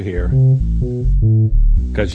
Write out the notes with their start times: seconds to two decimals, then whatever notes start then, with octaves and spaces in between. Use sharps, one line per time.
0.17 A#1
0.32 C3
0.60 A1
0.81 B2
1.04 F#1
1.22 A2
1.51 D1
1.77 B1